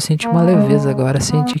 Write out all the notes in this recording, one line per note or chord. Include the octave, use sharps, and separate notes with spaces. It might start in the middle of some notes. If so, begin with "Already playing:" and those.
A#3
G#3
B3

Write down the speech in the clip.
sente uma leveza agora, sente